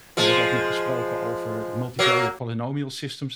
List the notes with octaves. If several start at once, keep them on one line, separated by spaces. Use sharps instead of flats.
F3 G#3
F#3 A#3